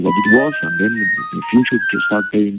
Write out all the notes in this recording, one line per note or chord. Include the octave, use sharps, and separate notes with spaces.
B5
A6
D#5
G6
A#6
D#6
A#5
G#6
G6
F6
F#6